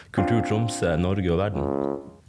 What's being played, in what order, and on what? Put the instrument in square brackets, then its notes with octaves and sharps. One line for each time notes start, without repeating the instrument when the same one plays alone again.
[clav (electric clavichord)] C4 D4 F4
[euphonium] C#2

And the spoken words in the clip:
kultur Tromsø, Norge og verden?